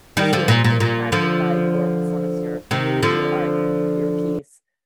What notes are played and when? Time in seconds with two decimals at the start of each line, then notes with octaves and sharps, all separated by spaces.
0.17 D#3 G3
0.33 D3 F3
0.48 A#2
0.64 A#2
0.80 A#2
1.12 D3 F3
2.71 C3 D#3
3.03 D3 F3